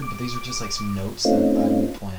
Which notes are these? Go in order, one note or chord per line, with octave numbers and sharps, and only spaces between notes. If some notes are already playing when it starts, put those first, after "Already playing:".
D6
A3 C4 C#4 D#4 F4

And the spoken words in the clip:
but these are just like some notes that I would point